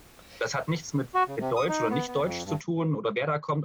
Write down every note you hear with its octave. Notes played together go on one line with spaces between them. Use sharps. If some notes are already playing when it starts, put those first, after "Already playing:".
F#4
C#3
C3
D#6
D#4
B3
B3
F2
G2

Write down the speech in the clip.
Das hat nichts mit, mit Deutsch oder nicht Deutsch zu tun oder wer da kommt,